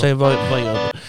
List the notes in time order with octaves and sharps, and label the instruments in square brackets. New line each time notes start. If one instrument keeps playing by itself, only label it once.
[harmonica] C4
B3 D4
E4
B3 D4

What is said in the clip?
säger vad, vad gör du?